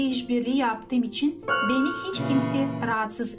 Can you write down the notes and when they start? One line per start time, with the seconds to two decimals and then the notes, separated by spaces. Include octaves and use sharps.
1.48 C#5 F6 F#6
2.13 A#2 C#3 E3